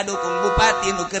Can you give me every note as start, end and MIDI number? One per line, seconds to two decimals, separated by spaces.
0.13 1.06 66
0.13 0.83 71
0.13 1.06 77
0.13 1.06 87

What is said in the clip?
dukung Bupati nukir